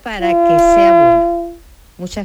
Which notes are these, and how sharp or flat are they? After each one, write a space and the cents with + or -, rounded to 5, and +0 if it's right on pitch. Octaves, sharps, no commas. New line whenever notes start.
F4 -45